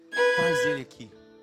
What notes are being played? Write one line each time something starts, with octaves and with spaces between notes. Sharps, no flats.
B4 G#6